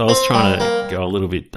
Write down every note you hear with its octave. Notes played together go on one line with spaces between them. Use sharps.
C4
G3
A#3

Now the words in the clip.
I was trying to go a little bit.